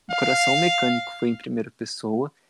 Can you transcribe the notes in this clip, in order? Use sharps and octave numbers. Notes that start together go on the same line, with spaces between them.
F5